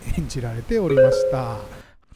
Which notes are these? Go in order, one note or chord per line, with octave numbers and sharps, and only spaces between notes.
G#4
C5
C#5
B4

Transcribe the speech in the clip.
演じられておりました。